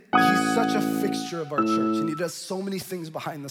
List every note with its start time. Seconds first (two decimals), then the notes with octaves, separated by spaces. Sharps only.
0.13 A1 F#5 D#6 G#6
1.58 A2 E6